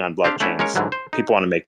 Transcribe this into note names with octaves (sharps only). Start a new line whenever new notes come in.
C4 D4 G4 F5
A3 C#4 D4 E4 F#5
G#3 A#3 C#4 A#4 C#5
G#2 D3 E3 F#3 G3
C5
D#4